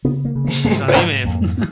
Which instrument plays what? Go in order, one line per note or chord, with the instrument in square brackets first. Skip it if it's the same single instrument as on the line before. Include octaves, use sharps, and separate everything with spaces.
[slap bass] C#3 B3
A#3
C#3
A#3
G#2 G#3
G#2 F#3
F2 A#3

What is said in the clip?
O sea, dime,